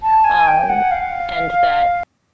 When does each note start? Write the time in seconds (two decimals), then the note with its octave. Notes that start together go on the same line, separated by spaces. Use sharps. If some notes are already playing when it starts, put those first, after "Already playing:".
0.03 A5
0.24 G#5
0.47 G5
0.69 F#5
0.91 F5